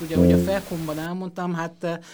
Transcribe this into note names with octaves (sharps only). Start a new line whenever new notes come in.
F2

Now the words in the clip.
Ugye, hogy a felkomban elmondtam, hát eh,